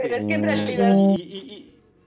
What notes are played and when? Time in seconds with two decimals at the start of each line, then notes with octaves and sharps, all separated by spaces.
0.15 G#2
0.77 G3